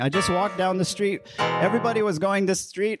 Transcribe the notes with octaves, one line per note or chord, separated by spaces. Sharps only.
A#4 C#5 D5 E5
B2 E3 G#3 C4 A#4 F#5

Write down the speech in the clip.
I just walked down the street. Everybody was going this street.